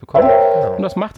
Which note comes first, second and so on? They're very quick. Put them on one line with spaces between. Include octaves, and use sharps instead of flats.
E5 C5 G5 C#5 A#4